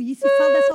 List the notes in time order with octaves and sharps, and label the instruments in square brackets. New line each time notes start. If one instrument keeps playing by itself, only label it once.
[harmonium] C#5